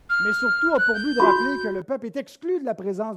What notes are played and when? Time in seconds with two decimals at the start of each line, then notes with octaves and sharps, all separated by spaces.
0.09 F6
0.77 F#6
0.94 G6
1.20 F#4 B5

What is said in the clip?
mais surtout a pour but de rappeler que le peuple est exclu de la présence